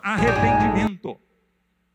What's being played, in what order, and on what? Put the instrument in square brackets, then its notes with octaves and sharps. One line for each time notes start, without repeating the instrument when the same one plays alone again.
[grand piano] A#1 [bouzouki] G#3
[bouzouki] G3
[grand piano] G#2 [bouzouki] G#3
[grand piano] A3